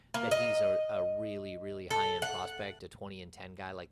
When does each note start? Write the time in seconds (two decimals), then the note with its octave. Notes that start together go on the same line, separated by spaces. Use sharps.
0.14 A#3
0.31 D#5
1.91 A4
2.22 F#5